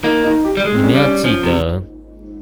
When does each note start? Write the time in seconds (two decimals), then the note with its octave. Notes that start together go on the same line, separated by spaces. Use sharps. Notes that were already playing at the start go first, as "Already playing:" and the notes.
0.03 A#3 D#4
0.24 D#4
0.45 G4
0.57 G3
0.65 G#3
0.75 C4
0.84 C#4
0.94 G3
1.04 C#4
1.24 F3 C#4
1.43 C3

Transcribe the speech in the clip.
你们要记得